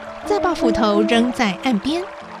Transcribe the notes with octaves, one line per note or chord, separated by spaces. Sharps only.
D#4
E4
E4